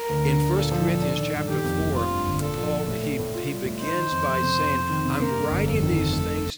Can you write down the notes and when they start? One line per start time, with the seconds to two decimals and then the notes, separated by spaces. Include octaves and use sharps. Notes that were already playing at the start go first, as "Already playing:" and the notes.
Already playing: A#4
0.09 D2
0.25 D3
0.41 D2
0.56 A#2 A4
0.71 F3
0.87 A#2
1.02 D4
1.18 D#3
1.34 G2
1.49 D#3 G4
1.64 F2
1.80 F1
1.95 C4 F4
2.11 G2
2.27 G1
2.42 A#2 A4
2.58 F3
2.73 A#2
2.88 A2
3.03 A3
3.19 A2
3.34 F4
3.51 G3
3.65 A2
3.81 D#4 C5
3.96 D#3
4.12 F2
4.27 F2
4.43 C3
4.59 F2
4.73 C4
4.89 D#3
5.05 C3
5.20 A#3 A#4
5.36 G2
5.51 G1
5.66 F2 A4
5.83 D#3
5.97 F2
6.13 A3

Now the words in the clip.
In 1 Corinthians chapter 4, Paul he, he begins by saying, I'm writing these things